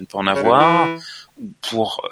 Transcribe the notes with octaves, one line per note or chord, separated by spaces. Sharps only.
C#3
F#2
G#2
E3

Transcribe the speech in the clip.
ne pas en avoir, pour